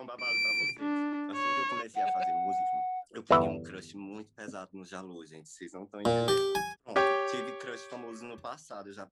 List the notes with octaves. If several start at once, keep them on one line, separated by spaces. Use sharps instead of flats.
D7
D4
C#5
F#5
G1 E2 B4 E5
A#2
G4
G#5
G4 C#5 G5